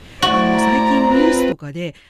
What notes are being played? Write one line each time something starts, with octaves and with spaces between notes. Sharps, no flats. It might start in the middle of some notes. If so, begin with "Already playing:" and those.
A3 E4 F#4 C5 D5
A#5
C4 F4 B4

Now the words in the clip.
あの最近ニュースとかで